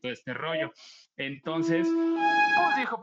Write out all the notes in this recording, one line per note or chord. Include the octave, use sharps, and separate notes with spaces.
E4
G#5